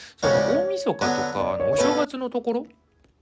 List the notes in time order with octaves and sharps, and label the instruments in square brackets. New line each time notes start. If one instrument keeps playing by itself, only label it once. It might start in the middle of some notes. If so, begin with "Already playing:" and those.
[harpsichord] F2 C#3 G#3 C#4 F#4 [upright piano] C#5
[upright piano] D5
C#5
[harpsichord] D3 F#3 B3 F#4
[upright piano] D5
C#5
C#5
[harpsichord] B2 A3 C#4 F4 [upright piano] B4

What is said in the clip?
その大晦日とかあのお正月のところ